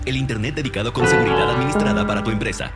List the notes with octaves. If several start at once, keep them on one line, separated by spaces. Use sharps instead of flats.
D#2 C#3 F3 F#4 A4 B4
D3 C#4
G3
G#3 F6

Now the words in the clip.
el Internet dedicado con seguridad administrada para tu empresa.